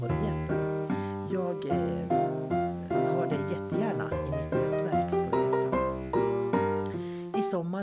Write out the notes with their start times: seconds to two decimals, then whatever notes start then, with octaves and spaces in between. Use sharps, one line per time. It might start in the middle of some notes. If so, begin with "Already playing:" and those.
Already playing: F4 F5
0.09 D#2
0.49 D#3 G3
0.90 G2
1.30 G3
1.70 F2 F4 F5
2.10 C3 D#3 F4 F5
2.50 F2 F4 F5
2.90 C3 D#3 G3 F4 F5
3.31 G2
3.72 D#3 G3
4.11 D#2 C5
4.32 D#5
4.52 D#3 G3 C5
4.72 D#5
4.92 F2 F4 F5
5.12 G4 G5
5.32 C3 G3 A#4 A#5
5.53 A#4 A#5
5.72 C2 C5 C6
6.13 A#2 G3 A#4 A#5
6.53 G2 A#4 A#5
6.94 F3
7.34 G4 G5